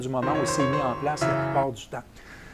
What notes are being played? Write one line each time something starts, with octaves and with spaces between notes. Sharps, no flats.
F2 C3 D#3 C5
C#5
C5
C#5
C5
F#2 C#3 E3 E5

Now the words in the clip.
du moment où il s'est mis en place la plupart du temps.